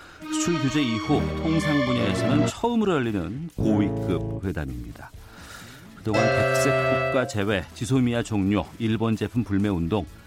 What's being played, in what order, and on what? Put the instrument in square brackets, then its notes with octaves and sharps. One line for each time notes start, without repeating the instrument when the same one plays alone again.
[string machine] D#4 D#5
C#6
D#2 G3
D5 C6 C#6 A6
F#2 A#2 E5
[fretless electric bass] A1 A2 C#3
[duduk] C3 [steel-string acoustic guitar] C5 C#5 F5 [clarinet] E5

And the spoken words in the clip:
수출 규제 이후 통상 분야에서는 처음으로 열리는 고위급 회담입니다. 그동안 백색 국가 제외, 지소미아 종료, 일본 제품 불매 운동,